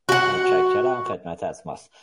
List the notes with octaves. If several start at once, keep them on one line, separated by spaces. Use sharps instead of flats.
F#4 F#5